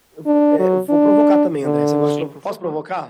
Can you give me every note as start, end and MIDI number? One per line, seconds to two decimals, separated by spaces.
0.26 0.58 62
0.59 0.79 54
0.89 1.44 62
1.65 2.23 50